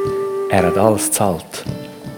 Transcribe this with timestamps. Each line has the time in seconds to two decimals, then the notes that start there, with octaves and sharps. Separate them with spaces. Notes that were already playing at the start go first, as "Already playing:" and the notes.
Already playing: G4
0.57 G4
0.80 G4
0.84 D#4